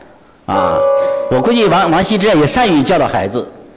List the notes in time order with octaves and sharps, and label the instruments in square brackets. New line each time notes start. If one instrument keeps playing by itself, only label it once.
[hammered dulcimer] G#4 B4 C#5 D5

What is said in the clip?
啊，我估计王王羲之也善于教导孩子，